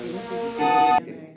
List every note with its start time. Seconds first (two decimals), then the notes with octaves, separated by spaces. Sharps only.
0.14 A#3
0.59 F#5 A5 D#6